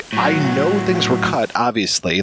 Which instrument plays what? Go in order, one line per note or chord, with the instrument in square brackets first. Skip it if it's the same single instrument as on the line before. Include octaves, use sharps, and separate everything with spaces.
[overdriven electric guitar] A2 F#3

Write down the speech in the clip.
I know things were cut, obviously.